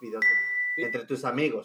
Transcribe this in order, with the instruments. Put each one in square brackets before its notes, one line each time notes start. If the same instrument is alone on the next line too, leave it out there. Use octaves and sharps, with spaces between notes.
[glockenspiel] B6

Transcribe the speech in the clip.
videos de- Sí. entre tus amigos.